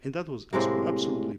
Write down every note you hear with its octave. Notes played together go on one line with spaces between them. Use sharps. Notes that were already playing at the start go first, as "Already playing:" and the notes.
A2 C3 G#3 A#3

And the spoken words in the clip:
And that was absolutely